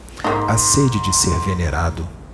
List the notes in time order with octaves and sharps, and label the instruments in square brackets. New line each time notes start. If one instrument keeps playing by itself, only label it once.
[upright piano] G#2 [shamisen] A#3 D#4 [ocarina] C6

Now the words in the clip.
a sede de ser venerado,